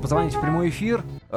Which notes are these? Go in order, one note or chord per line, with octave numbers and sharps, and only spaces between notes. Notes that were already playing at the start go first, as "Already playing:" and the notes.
Already playing: C#2 B2 G#3 B3
G#4
G#4
F#4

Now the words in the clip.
позвонить в прямой эфир, э,